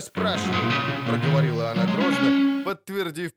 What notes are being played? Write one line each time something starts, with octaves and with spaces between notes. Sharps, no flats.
F#2
G#2
F#2
G#2
A#2
C#3
C#3
A#2
D#3
F#3
G#3
C#4
C#4